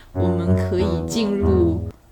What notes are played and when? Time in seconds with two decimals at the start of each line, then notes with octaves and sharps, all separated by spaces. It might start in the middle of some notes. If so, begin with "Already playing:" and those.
0.14 F#2
0.47 F#2
0.78 E2
1.10 E2
1.42 E2 G#2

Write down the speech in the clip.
我们可以进入